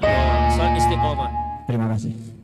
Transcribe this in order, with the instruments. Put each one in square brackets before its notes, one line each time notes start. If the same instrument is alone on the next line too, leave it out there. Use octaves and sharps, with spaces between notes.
[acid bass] D2 [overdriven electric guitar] A#2 [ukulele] D#5 [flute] G#5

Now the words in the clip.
Oh, sholat istiqomah. Terima kasih.